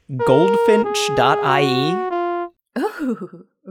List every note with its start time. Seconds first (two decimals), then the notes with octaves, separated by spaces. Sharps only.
0.21 A#4
0.85 G#4
1.48 F#4
2.11 F4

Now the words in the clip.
goldfinch.ie Ooh.